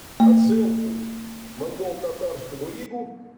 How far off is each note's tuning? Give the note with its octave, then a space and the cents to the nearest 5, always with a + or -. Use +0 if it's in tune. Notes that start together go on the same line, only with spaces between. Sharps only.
A#3 -45